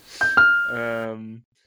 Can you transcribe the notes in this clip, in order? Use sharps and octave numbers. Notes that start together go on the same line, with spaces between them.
G6
F6